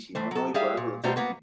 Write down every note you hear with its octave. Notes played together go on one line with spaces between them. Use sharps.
E3 A3 C5
F#3 A4
G3 G#4 E5 F5
A#2
B2 G3 A3 B3 C5 A#5
A#3 B3 F#4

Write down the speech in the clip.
si no, no, y por algo lo tienen en